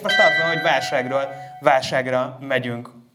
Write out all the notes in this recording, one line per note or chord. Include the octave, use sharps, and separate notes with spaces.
F#5 G6 B6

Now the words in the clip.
most az van, hogy válságról válságra megyünk.